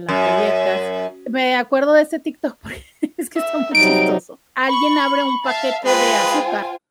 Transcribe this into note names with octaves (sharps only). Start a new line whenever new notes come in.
F#2
E5
C3 F#3 G3 D#4 D7
B5 C#6
E5 F5 A5
G#3 F4 B4 C5 G5 G#5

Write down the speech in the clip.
las galletas. Me acuerdo de este TikTok porque es que está muy chistoso. Alguien abre un paquete de azúcar,